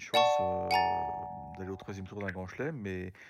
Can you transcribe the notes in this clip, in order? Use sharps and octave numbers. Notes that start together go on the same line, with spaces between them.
D5 F#5 A5 C#6
F#5 G#5 A#5 A6